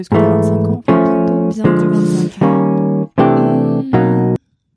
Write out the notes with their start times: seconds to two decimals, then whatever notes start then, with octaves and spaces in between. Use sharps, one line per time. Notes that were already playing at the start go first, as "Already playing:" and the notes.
0.12 G#2 E3 A3
0.88 F3 A3 C#4
1.64 D3 F3 G#3
2.41 D#3 G3 A#3 C#4
3.18 C3 E3 A3 D4 G4
3.93 B2 F#3 A#3 D#4